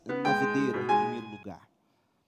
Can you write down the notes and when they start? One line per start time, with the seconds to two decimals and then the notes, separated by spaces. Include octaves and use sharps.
0.09 B3
0.25 G#3 G5
0.42 G#3
0.58 G#3
0.73 B2
0.89 G#3 G#5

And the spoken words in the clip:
na videira, em primeiro lugar.